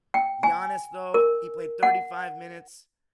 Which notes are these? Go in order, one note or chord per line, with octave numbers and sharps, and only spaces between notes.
G5
G#5
A#4
F#5